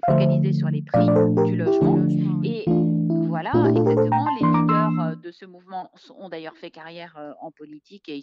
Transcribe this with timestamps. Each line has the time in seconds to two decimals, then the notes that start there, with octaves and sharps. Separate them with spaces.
0.03 F5
0.08 D3 F3 A3 C5 E5
0.94 A#2 F3 A3 D4 D5 F5
1.08 D5
1.16 A4 C5
1.37 G4 A#4
1.66 E4 G4
1.81 D3 F3 A3 D4
2.67 E3 A3 D4 F4
3.10 E4
3.53 A#2 A3 D4 F4
3.64 E4 G4
3.76 F4 A4
3.86 G4 A#4
3.97 A4 C5
4.12 G5 A#5
4.26 A5 C6
4.41 E3 A#3 D4 C6
4.54 A#5 D6
4.69 C6 E6